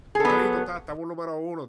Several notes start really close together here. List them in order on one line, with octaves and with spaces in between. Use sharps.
G#4 A4 B3 F#3